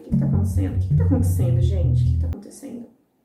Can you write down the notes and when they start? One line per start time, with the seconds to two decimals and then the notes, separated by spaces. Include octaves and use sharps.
0.12 C#3 F#3 A3
0.33 F#2
0.55 F#2
0.76 F#2
0.90 D3
0.97 F#2 E3
1.19 F#2
1.40 B2
1.62 E2
1.83 B2
2.05 E2